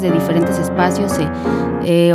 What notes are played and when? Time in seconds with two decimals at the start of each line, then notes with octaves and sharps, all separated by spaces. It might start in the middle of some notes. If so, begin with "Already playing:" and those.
Already playing: F2 D#5
0.08 C#3 F#3 D5
0.42 F2 C5
0.76 C#3 F#3 D5
1.10 E2 C#5
1.45 C#3 F3 A#3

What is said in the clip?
de diferentes espacios se, eh,